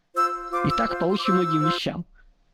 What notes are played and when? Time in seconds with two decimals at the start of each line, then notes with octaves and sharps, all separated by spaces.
0.15 F4 C5 E6
0.51 F4 C5 D6
0.70 E6
0.89 F4 C5
1.10 C6
1.18 D6
1.25 F4 C5 E6
1.62 F4 C5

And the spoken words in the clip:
И так по очень многим вещам.